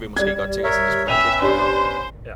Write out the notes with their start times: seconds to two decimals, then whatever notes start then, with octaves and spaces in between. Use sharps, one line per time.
0.16 G3 D5 G#6
0.64 A#4 C#5 E5
1.08 B3 C#4 B4 E5 G5 D#7 F7
1.42 D4 G4 C5 D5